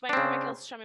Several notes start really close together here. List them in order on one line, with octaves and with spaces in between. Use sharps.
D4 C4 C#3